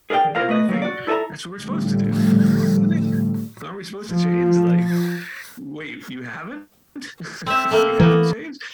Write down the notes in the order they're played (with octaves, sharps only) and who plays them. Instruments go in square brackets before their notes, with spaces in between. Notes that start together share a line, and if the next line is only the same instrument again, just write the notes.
[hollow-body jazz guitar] G#4 A#4 D5 E5 G5
E4 F4 A#4 C5 F5
A3 B4 D#5
F#3 A#3
F#4 D5
E4 A4 B4 E5 A#5
[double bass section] A2 D3 F3 G3 A3
F3
[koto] C4 E5
A3 A#3
[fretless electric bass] E3 [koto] A#3 B3